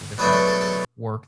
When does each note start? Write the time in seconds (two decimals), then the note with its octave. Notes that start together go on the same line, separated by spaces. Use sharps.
0.18 B2 F#3 A3 D4 B4
0.33 A4
0.47 A4
0.61 A4